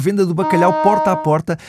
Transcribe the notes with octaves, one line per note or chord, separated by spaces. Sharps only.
D#4